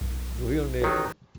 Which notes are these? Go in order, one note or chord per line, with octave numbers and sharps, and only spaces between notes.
B1
A1 D#3 F#3